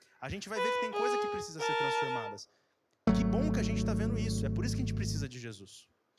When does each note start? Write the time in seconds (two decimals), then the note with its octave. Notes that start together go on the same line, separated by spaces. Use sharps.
0.56 B4
0.93 G#4
1.59 A#4 A5
3.07 G#1 F#3 A3